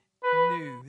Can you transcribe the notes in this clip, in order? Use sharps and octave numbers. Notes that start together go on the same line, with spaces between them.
B4